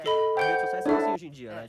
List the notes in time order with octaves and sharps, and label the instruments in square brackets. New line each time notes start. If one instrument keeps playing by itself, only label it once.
[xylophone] A4 D#5 B5
[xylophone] C5 F#5 G6 [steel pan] G5
[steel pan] D4 E4 A4 [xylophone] C#5 E5